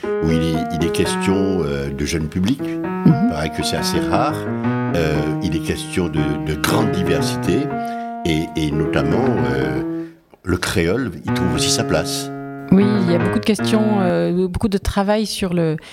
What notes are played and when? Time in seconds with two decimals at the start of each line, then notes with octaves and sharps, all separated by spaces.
0.03 G#3
0.28 B3
0.54 A#3
0.80 G#3
1.05 F#3
1.31 G#3
2.59 E3
2.84 F#3
3.10 A#3
3.60 A#3
3.77 F#3
3.95 E3
4.13 D#3
4.30 G#2
4.46 A#2
4.64 B2
4.89 C#3
5.15 D#3
6.17 D#3
6.67 D#3
6.80 C#3
6.93 C#3
7.06 C#3
7.19 B2
7.44 C#3
7.70 A#3
8.72 G#3
8.85 E3
8.98 C#3
9.11 A#2
9.23 B2
9.37 B2
9.49 C#3
9.62 D#3
9.75 E3
11.28 B2
11.54 C#3
12.81 B2
12.94 A#2
13.08 A#2
13.20 G#2
13.59 A#2